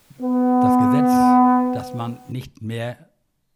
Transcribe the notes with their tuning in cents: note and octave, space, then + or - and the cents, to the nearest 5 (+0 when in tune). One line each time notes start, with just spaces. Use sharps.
B3 +25